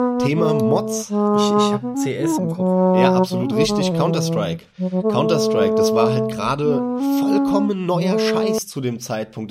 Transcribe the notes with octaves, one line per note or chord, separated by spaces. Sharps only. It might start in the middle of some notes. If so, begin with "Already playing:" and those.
Already playing: B3
A3
G#3
B3
C#4
E4
D#4
F#3
E3
F#3
F#3
C#4
G#3
A3
G#3
F#3
E3
F#3
F#3
A3
G#3
A3
B3
C#4
E3
F#3
A3